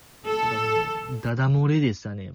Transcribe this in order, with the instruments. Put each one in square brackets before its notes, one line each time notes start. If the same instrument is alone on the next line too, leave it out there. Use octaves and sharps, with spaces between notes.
[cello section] A4